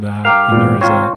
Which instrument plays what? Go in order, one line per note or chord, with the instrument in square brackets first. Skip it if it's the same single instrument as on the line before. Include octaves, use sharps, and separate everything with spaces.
[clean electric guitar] G2 G4 F5 [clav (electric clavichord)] A#4
[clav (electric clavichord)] E2 A#2
[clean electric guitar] C2 D#3 C4 [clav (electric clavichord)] F4 C#5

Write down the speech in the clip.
that and there is a